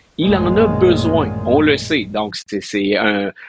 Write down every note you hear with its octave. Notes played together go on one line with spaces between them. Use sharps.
A1 F#2 A#2 D#3 G#3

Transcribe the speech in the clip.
Il en a besoin, on le sait. Donc, c'est un,